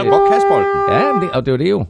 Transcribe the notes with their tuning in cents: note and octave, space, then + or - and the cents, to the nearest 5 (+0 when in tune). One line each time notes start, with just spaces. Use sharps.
G4 +20